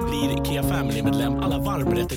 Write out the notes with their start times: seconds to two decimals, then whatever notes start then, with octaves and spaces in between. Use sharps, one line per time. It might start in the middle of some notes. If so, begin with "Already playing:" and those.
Already playing: A#3
0.22 C#3
0.63 C#3
1.04 C#3
1.46 C#3
1.86 F3